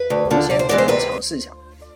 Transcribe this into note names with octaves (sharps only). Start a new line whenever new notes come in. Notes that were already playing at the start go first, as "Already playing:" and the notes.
Already playing: B4
D2
D3 F3
C3 D5
C5
E3 G#3 B3 D5
C5
C3 B4